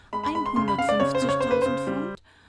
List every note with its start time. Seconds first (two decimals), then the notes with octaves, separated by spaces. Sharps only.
0.13 G#3 B5
0.23 B5
0.35 G#3 B5
0.46 C6
0.56 C#3 C6
0.68 B5
0.78 C#3 F5
0.89 D5
1.00 C#3 C#5
1.15 C5
1.22 C#3
1.29 C#5
1.41 C#3 C5
1.51 B4
1.62 C#3 C5
1.87 G3